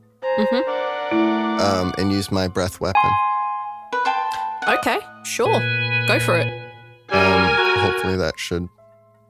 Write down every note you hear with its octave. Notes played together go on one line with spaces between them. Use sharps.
C5 G#5 A#5
D4 A#4 D5 F#5 D6
A3 E4
G#5 C6
B4
G5 A5 C6
D#5 F#5
A#2 B4 G#5
G3 A#4 G#5
F#4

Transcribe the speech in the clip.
Mm-hmm. Um, and use my breath weapon. Okay, sure. Go for it. Um, hopefully that should